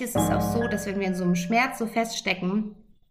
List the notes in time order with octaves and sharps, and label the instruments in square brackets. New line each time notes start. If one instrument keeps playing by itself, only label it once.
[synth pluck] B1 F3 G#5 [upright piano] G#2 D#3 [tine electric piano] D5
[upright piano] G#6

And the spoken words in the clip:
ist es auch so, dass wenn wir in so einem Schmerz so feststecken,